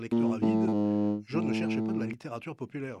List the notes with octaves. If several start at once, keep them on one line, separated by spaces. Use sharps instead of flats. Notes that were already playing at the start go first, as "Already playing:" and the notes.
A#2
A2
A2
G#2
A2